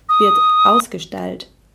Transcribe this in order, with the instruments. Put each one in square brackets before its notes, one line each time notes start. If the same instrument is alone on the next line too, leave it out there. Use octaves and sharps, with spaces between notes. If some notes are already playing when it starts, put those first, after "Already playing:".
[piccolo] D#6